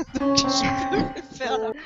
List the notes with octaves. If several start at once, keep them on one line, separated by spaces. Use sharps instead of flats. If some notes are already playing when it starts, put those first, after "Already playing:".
C#4
C4
A3